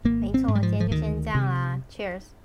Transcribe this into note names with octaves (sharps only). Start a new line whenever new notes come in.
G#1 A#3
C4
G#2
G3
F3
F3
D2 D#3
C3